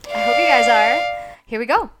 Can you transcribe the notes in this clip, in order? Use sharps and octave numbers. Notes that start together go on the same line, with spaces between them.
D5 F5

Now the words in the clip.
I hope you guys are. Here we go.